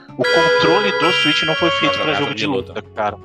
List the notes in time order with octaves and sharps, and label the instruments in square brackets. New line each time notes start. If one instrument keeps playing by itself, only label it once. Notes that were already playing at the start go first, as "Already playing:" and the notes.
[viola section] G#4 B4 [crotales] F6 G#6 B6
[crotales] E6 D7 F7
[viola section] C#5